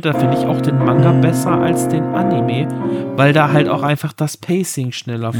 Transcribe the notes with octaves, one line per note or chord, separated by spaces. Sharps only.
C3 F3 A#3 D#4
C3 F3 A#3 D#4
C3 F3 A#3 D#4
C3 F3 A#3 D#4
A#2 G3 C#4
A#2 G3 C#4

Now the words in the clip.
Da finde ich auch den Manga Mhm. besser als den Anime, weil da halt auch einfach das Pacing schneller ja.